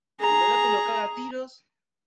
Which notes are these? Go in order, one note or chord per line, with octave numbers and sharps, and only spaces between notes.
G#4 A#5